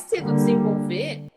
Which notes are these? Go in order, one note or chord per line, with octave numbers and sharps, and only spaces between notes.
D3 G3 A#3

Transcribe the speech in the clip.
cedo desenvolver,